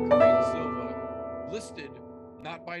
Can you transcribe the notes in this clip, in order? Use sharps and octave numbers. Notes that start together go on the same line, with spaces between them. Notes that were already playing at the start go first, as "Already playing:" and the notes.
Already playing: E2 B2 B3 A4
D5
E5